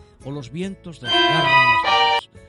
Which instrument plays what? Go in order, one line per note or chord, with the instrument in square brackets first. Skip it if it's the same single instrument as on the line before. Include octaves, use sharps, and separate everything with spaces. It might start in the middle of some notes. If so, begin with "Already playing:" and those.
[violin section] E4 F4 G6
B5 D#6
A#4 D5 G5 A#5